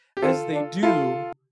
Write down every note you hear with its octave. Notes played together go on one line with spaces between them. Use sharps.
G4
C4 F4 A4
D4
E4 F4 A4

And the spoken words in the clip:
as they do